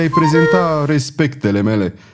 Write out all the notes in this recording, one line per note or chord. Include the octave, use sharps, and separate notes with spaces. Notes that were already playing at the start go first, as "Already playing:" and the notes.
C6
A#5
A#4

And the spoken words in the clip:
a-i prezenta respectele mele.